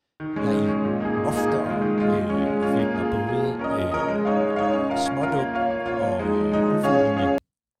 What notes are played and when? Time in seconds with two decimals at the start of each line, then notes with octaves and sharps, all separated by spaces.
0.20 D#3
0.36 G#3 C#4
0.52 D#3
0.68 G#3 C#4
0.84 A#2
1.00 A#3 D#4 G#4
1.16 A#2
1.33 A#3 D#4 G#4
1.50 D#3
1.65 G#3 F4
1.81 D#3
1.98 G#3 F4
2.14 G#3
2.30 C#4
2.35 F4
2.46 G#3
2.63 C#4 F4
2.79 A#3
2.95 F4 G#4
3.12 A#3
3.27 F4 G#4
3.44 F3
3.59 C#4 A#4 D#5
3.76 F3
3.92 C#4 A#4 D#5
4.08 G#3
4.25 D#4 C#5 F5
4.40 G#3
4.56 D#4 C#5 F5
4.73 C#4
4.90 F4 A#4 F5
5.06 C#4
5.21 F4 A#4 F5
5.37 A#3
5.54 F4 C#5 F5
5.70 A#3
5.86 F4 C#5 F5
6.03 F3
6.19 G#3 D#4
6.34 F3
6.52 G#3 D#4
6.68 F3
6.83 C#4 G#4 C#5 F5
6.99 F3
7.17 C#4 G#4 C#5 F5